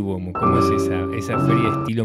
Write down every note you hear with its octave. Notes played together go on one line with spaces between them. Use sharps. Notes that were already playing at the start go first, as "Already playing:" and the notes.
Already playing: E3 D4
E6
F#2 E3 G3 C#4 E4 D6
C#3 F#3 C#4 E4 E6
D6
E6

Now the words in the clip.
Uomo, ¿cómo es esa, esa feria de estilo